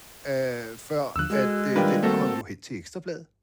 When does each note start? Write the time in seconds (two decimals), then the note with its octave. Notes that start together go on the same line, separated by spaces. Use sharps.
1.16 D#2 D3 F3 E6 F#6
1.30 G#3 F#4 A4
1.76 D#3 G3 D4 F4 G4 A#4 B4
2.03 A3 A#3 C4 F#4 A4